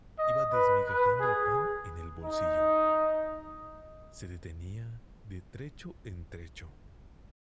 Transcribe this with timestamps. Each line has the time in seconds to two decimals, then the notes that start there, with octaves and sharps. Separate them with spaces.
0.18 D#5
0.52 B4
0.87 B4
1.20 G#4
2.24 D#4